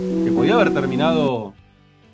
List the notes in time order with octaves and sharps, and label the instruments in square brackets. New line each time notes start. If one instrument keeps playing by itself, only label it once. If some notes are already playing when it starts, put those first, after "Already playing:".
Already playing: [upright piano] F#3 [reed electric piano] B4
[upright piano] E4
[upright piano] F#3 [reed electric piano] F#4
[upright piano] F#3
B3